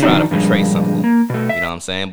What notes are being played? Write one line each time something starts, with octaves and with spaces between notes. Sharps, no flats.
D#3 F3 F#3 D4 D#4
G2 A#2 D3 F3 G3 G#3
A#3
B2 A3
E5